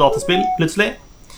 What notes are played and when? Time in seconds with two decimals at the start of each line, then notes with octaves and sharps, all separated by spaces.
0.09 A4
0.20 C#5
0.32 F#5